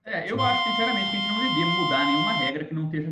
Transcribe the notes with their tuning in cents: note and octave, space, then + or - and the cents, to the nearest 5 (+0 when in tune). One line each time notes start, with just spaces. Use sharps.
F5 +0 C6 +0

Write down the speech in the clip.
É, eu acho sinceramente que a gente não devia mudar nenhuma regra que não esteja